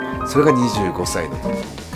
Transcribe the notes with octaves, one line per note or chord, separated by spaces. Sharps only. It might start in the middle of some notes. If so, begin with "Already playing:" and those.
Already playing: C3 C4 C6 G6
D#6
D6
C6
A#5
G#5
G3 A#3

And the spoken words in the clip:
それが25歳の時、ね、